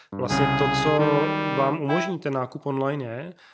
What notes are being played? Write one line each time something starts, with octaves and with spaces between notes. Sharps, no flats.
G2
C2 C#3 G#4
D#3 G3
E4 G5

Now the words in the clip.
vlastně to, co vám umožní ten nákup online je,